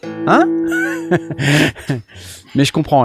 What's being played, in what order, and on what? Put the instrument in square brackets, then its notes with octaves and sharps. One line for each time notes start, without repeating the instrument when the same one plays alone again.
[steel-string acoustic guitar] A2 E3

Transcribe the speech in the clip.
Hein? Mais je comprends.